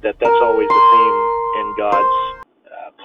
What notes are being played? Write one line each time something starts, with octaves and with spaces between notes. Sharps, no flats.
A#4
C6
C5